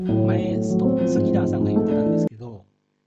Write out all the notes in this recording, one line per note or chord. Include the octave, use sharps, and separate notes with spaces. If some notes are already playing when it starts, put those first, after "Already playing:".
Already playing: F#3
A2
F#3
A2
A3
F#3
C4
F3
G#2
G#2
G#2
G#2
A3
D4
E3